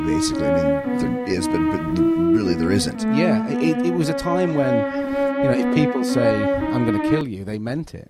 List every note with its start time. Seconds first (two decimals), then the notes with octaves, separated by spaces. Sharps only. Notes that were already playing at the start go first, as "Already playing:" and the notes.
Already playing: D#4
0.36 C#4
0.88 B3
1.40 D#4
1.93 E4
2.46 B3
2.98 A3
3.50 B3
4.03 C#4
4.55 C#4
5.08 C#4
5.60 B3
6.13 C#4
6.65 D#4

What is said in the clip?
Basically, I mean, there is, but, but really there isn't. Yeah, it, it was a time when, you know, if people say "I'm going to kill you," they meant it.